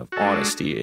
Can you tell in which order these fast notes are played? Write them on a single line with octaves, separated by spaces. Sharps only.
F#4 A4 G#3 D4